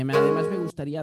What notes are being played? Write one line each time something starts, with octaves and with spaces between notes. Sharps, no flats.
G#3 C#4 F#4 A#4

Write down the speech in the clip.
además me gustaría